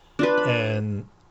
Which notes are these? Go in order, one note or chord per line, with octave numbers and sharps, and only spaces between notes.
D4 F4 B4
B5